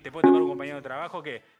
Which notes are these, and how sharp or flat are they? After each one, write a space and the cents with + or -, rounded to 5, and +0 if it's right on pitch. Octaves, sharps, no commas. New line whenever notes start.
C#4 +0 F#4 -35